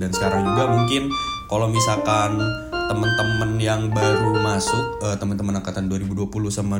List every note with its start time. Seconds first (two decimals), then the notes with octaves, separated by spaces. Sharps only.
0.13 A#4 A#5 F6
0.24 A4 A5
0.35 G4 G5
0.46 F4 F5 D#6
0.53 A5
0.56 G4 G5
0.67 F4 F5
0.78 D6
1.11 D6
1.76 C5 C6
1.86 C5
1.97 D4 D5
2.08 D#6
2.40 D#4 D#5 F6
2.72 F4 F5 F6
3.05 G6
3.92 A5
4.02 G4 G5 F6
4.13 A4 A5
4.24 A#4 A#5
4.34 A4 A5 F6
4.67 A#4 A#5 F6